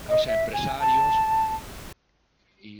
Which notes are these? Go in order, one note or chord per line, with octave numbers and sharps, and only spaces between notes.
D#5
E5
G#5
A5